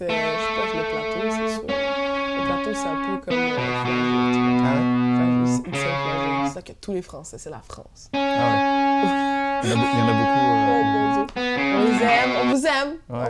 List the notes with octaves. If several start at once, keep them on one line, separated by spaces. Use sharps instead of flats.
A3
C#4
B3
B2
B2
C#3
C#4
C#4
B3
C#3
B2
A2
C#3
B2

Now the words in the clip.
Euh, je sais pas, le plateau, c'est sûr. Le plateau, c'est un peu comme euh, Flaget, tu vois. Ah ouais? Flaget, XL Flaget. C'est ça que tous les Français, c'est la France. Ah ouais. Oui. Il y en a, beau- il y en a beaucoup. euh, Oh mon Dieu. On les aime, on vous aime, Ouais.